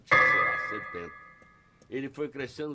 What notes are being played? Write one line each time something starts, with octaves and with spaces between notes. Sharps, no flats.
D6 D#6 G#6 A6 B6 C7